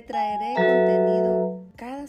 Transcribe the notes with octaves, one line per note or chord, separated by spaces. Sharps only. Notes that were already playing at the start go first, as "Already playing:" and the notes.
G#5
F#3 F#4 A4 B4 E5 A#5